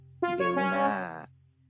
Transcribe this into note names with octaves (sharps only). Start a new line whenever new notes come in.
F4
C#5
C#4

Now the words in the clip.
de una